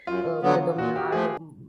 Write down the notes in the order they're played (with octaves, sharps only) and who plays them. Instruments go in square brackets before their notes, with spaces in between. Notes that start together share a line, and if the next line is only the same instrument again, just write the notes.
[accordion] F#2 [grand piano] F4
[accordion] D3 F#3 B3
[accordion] A#2 [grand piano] F#4
[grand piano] G4
[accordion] F3 A3 [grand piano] G#4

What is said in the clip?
uh, predomină uh,